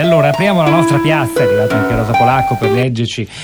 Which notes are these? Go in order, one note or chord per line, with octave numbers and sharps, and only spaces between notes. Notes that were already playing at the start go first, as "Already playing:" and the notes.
E5
A#5
E4
B4
F#2
G5
G4